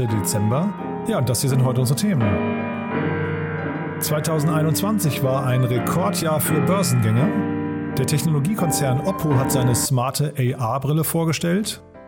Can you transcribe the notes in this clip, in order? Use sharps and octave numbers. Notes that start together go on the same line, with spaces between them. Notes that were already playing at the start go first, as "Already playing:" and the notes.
G#5
C2 C3 F3 G#3 A#5
G#5
A#5
C2 C3 F3 G#3 G5
G#1 G#2 G3 A#3
G#1 G#2 G3 A#3 D#5
G1 F2 D#3
G1 F2 D#3
G2 F3 G#3
G2 F3 G#3 D5
C5
D5
A#1 G#2 F3 F5
A#1 G#2 F3
G2 D#3 G3 A#3
G2 D#3 G3 A#3
F1 D#2 D3 G3 C4 G5
C6
F1 D#2 D3 G3 C4 A#5